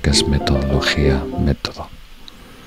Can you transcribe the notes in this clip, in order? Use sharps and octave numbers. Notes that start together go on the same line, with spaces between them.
A#2 A3 E4 G4
A#2 F3 C4 F5
D5
G3 C4 F4 D5
D5
C3 G3 D4 G4
F3 C4 F4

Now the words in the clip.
que es metodología, método.